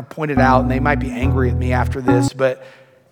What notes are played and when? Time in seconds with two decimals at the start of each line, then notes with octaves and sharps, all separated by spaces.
0.37 B1 A#2 B3
1.22 E1 E2 B2
2.08 B2 C#4